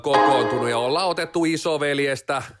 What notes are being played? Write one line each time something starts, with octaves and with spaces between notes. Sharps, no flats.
D#4 G#4 C5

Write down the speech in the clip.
kokoontunut ja ollaan otettu isoveljestä,